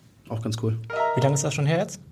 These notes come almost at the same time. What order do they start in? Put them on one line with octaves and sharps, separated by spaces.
A#4 D#5 E5 A#5